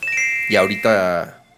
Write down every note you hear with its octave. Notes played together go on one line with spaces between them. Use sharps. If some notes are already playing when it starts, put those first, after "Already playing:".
A#6 C7 D7 E7